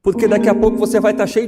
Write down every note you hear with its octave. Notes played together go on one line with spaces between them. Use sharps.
A#3 C4
G#3
A#3 G4
C4
C4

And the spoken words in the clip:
porque daqui a pouco você vai estar cheio